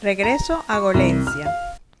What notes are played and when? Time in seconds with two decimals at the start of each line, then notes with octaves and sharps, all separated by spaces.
0.23 A#5
0.73 C#6
0.94 C2
1.27 F6
1.45 F5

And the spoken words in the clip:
Regreso a Golencia.